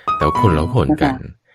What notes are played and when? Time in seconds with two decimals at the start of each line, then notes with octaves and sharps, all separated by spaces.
0.08 D#6
0.21 C#6
0.35 B2 B5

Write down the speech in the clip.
แต่ว่าคนละคนกัน